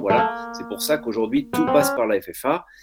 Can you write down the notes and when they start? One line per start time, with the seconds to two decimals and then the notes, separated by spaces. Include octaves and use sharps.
0.10 A3
0.18 A#3
1.53 B3
1.67 C4
1.80 C#4